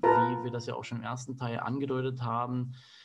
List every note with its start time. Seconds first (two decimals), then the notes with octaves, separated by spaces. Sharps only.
0.03 F4 A#4 B4 A5 A#5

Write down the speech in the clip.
wie wir das ja auch schon im ersten Teil angedeutet haben,